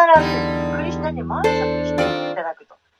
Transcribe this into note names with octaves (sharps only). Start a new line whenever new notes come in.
E2 D3 G3 D#4
D4 A4 C5
D#3 C4 F4 D5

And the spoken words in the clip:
ずクリシナに満足していただくと、